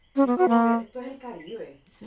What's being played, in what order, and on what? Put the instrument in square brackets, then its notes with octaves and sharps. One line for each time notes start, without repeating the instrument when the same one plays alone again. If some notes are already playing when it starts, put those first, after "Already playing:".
[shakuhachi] C#4
B3
F#4
A#3